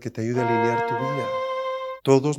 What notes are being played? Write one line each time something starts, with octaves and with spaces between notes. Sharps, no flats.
A#3
C5